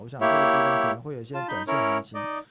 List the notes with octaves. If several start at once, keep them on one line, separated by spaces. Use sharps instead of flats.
A#3 E4 G4 C#5 E5
F4 A5
D#4 B5 G6
C#4 E4 A#4 C#5
D#4 D5 D#5